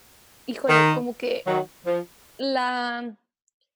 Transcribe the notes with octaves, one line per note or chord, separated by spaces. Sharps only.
D#3
D#3 F#3
F3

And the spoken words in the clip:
híjole, como que la,